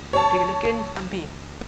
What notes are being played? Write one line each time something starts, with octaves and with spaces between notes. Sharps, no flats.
C#5 A5